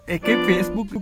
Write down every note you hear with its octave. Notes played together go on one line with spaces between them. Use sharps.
F3 B3 D4 D5